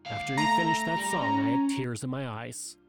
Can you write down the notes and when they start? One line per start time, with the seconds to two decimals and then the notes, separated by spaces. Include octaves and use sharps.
0.06 D2 F5
0.38 A3 A#5
0.97 G3
1.21 C#4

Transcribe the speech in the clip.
After he finished that song, I had tears in my eyes.